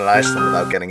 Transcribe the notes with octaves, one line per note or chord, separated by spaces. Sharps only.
C3 G6
F6
G3 D#6 G6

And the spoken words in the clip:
and Iceland without getting